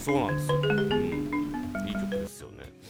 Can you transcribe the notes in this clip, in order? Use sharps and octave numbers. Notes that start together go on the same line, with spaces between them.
D4
D3
D3 B4
G#4
G#3
G4
B3 G#4
D4
D4
B3
G3
G3
B4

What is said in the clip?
そうなんです。うん、いい曲ですよね。